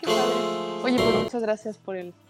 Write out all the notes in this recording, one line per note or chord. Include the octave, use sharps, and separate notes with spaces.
F3 G#3 A3 G#4 A4 C5
B1 A#2 A3 A#5 C6